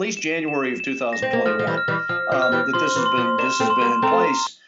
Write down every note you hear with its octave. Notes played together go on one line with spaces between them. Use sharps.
E7
E7
E7
A#6
C4
A#3
F3 A3 F6
F3
E3 G3
F6
E3 G3
F3 F6
F3
F6
E3 G3
F3 C6
E3
C6
F3
A#3 D4 E7
A3 C4
C6
G3 A#3
A3 C4 A#5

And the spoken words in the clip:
least January of 2021. Um, that this has been this has been in place